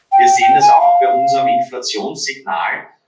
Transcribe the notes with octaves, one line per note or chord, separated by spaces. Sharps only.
G5
G5
G#5
F5